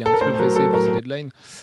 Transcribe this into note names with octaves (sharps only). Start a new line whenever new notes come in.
A4
A#4
A2 C5
F#3 A#4
F#3 A4
A2 A#4